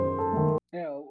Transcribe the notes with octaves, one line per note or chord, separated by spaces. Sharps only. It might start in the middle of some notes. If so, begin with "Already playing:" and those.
Already playing: F#2 D#3 G#4 C5
A4
D#3 A3